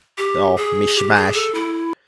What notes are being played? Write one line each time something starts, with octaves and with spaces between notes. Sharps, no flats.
G4
G#4
G4
G#4
A4
E4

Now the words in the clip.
ja, mishmash.